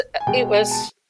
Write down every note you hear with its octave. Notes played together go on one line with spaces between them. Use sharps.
G#5
B2 G#3 G5
G#5
A5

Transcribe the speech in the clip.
uh, it was